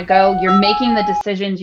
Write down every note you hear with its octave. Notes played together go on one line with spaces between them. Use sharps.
F#5
E6
G#5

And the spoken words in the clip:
to go, you're making the decisions,